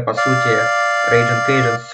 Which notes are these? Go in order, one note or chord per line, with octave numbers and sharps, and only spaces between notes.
D5 F5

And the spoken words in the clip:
по сути, Raging Cajuns